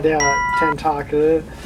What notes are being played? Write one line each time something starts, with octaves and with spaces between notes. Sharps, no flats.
B5 F6 B6
B5 F6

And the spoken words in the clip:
der Tentakel,